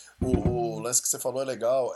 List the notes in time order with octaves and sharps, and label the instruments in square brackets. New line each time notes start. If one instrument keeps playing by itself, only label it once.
[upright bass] C4
D4
D#3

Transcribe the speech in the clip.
O, o lance que você falou é legal.